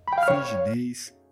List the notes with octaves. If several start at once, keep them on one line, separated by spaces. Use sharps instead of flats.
B5
G5
F5
F6
C#5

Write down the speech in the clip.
frigidez,